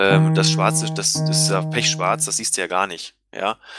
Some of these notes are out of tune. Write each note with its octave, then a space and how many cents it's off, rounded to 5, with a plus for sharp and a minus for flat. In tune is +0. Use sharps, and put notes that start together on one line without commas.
D#3 +35
D#3 +10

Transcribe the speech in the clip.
Ähm, das Schwarze, das ist ja pechschwarz, das siehst du ja gar nicht, ja?